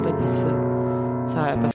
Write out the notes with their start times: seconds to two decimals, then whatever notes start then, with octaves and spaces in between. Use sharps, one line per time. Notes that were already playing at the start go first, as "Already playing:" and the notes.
Already playing: F#2 C#3 F3 A3
0.20 B2
1.56 A#2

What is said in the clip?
va être difficile. Ça parce